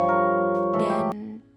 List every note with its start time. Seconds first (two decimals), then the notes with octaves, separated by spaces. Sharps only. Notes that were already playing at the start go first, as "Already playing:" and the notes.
Already playing: G2 F3 C#5
0.09 A#4
0.73 A2 E3 A4
0.90 G4